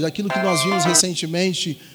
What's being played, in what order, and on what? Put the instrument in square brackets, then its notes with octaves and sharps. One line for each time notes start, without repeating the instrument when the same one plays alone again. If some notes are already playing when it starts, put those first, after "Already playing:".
[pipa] C3 [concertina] G5 C6
[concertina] C6 D6
[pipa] F4
[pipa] D#3 [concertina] E5 B5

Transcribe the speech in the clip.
daquilo que nós vimos recentemente